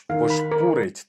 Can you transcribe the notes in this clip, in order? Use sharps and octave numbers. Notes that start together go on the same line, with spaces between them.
D#3 F5
B5
A#4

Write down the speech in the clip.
пошпурить